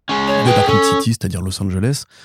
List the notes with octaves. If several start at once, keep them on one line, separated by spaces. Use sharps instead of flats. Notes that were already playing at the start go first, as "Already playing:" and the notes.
G#3 C#4
C#5
G#4 B4 G5
C#4 A4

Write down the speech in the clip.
de Dark Mid City, c'est-à-dire Los Angeles,